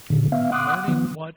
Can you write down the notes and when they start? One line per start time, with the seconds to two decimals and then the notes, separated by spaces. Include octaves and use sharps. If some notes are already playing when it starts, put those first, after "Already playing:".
0.10 A#2 D3 D#3
0.32 B3 E5 F5
0.52 F#5 C6 D6 D#6 F#6
0.88 D#3 F3 B3